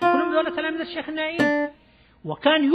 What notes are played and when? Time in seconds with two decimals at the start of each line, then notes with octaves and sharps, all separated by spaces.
0.02 F4
1.40 D4